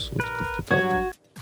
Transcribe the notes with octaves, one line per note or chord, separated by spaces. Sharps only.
A#4 B4
G2 F#3 F#4 C#5 G#6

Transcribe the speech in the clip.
Вот как-то так.